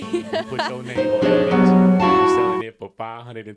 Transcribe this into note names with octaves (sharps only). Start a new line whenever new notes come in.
A3
D#4 C5
F3 D4 G#4 C5 C#5 D#5
F#3 G3 B3
E4 F#4 F5 A5